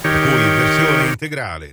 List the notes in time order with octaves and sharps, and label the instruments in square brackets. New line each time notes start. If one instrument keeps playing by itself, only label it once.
[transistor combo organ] D#3 G4 C#5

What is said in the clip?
la cui versione integrale